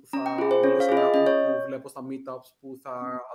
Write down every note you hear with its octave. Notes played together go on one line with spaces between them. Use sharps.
C#4 A#5
G5
F4 G#4
C5
C#4 C#5
F5
F4 G#4
D#5
C#4 D#5
C#5